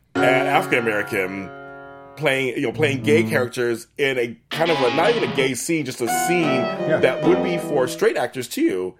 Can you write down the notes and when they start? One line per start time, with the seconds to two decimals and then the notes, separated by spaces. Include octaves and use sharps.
0.15 C#3 F#4
2.72 A#1
3.03 A2
4.52 D#2 D#3
4.66 C3 C#4 G#4 B4
4.86 A2
5.04 E2 C#3
5.24 G#3
5.36 D#3 E3 A4
6.07 E2 F4 F#5
6.42 D2 A#2 F#3 G3 E5
6.79 F3 D#5
7.23 F2 G3 B3 A4
7.62 E3